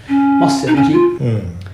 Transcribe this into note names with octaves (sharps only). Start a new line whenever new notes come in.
C#4
D#4
C#4
F4